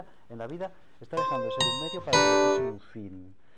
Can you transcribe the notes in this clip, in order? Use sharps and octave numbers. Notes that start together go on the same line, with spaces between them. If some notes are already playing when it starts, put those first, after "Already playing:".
C5
A#5
A3 D4 G4 B4 A#5